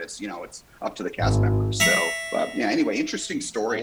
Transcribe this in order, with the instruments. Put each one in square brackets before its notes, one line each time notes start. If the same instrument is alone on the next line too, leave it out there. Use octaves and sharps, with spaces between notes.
[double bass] G#1
[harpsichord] E5 A#5 C#6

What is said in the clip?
It's you know it's up to the cast members. So uh, yeah. Anyway, interesting story.